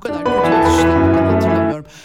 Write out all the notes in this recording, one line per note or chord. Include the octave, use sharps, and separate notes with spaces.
D4
B3 B4 B5
B4 B5
E3
A4 A5
E2 B4 B5
E3 B4 B5
F#2
F#2
A3
E3